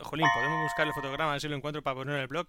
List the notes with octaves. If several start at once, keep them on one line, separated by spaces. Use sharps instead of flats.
F5 A#5 C6 A6 A#6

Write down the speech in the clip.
Jolín, podemos buscar el fotograma, a ver si lo encuentro para poner en el blog,